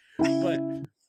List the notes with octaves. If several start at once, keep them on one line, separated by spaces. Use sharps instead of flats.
C#3 E4